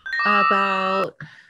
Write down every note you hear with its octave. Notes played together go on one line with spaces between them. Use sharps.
G6
A#6
D6
D#6
E6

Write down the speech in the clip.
about